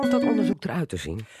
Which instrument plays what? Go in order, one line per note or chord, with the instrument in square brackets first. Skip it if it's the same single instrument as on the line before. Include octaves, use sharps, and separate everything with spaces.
[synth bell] B3 C#5
D4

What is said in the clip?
komt dat onderzoek eruit te zien?